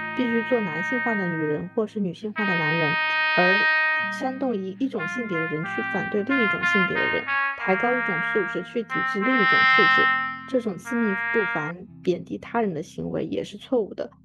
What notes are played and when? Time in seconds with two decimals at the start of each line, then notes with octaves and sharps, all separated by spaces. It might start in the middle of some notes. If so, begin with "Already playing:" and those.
Already playing: D#4
2.37 D#4
4.99 F4
5.31 F4
5.64 G4
6.30 F4
6.62 F4
6.95 D#4
7.27 C#4
7.60 A#3
8.90 C4
9.23 C4
10.86 A#3